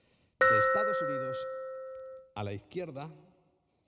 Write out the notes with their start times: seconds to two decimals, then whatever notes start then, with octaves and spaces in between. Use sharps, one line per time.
0.41 C5 E6 F#6 A#6